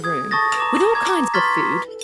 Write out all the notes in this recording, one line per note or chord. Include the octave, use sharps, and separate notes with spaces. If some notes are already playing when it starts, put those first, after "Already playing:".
D#6 G#6
A5 C#6 D#6 A6 A#6
A#5 D6 E7
A#5 D6 G#6
C6 C#6 F6 G#6 A6 B6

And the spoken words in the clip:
room with all kinds of food,